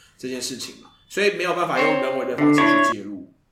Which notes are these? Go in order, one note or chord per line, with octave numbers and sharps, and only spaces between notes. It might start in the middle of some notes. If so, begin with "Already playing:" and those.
C4 C5 C#5
D3
D4 E4 C#5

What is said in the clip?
这件事情嘛，所以没有办法用人为的方式去介入。